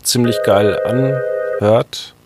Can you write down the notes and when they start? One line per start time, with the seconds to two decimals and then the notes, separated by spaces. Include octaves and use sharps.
0.24 G#4 B4 C5 D#5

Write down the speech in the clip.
ziemlich geil anhört.